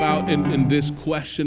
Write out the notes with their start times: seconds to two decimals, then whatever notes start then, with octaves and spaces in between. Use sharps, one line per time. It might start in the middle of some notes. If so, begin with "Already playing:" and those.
Already playing: G4
0.09 F#2
0.27 F#2
0.45 D3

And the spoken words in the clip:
out in, in this question